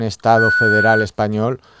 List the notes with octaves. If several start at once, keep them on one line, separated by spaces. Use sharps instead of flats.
F#6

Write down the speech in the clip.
Estado federal español